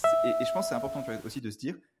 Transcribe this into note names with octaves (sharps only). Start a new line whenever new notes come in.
E5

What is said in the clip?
et, et je pense c'est important, tu vois, aussi de se dire,